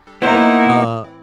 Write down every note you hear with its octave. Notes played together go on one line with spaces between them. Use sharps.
A#3 B3 D#4 E4 C5